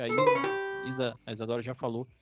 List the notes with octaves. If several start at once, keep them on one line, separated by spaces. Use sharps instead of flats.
A4
C5
B4
C#4
G4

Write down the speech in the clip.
A Is- Isa, a Isadora já falou